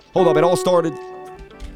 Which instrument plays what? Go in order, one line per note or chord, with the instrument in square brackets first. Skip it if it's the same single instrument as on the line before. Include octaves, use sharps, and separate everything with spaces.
[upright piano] F#4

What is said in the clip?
Hold up, it all started.